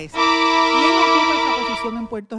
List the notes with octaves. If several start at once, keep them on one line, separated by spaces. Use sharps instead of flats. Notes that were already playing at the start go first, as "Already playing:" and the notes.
E4 A#4 B5 D6